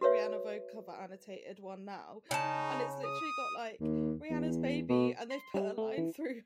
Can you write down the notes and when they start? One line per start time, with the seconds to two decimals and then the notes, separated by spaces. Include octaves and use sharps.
0.01 F#4 B4 C#5 E5
2.31 C#3 D#4 A5
3.05 D#6
3.81 D#2
4.30 E2
4.89 B2
5.30 C6
5.54 G3
5.78 A3
5.98 E3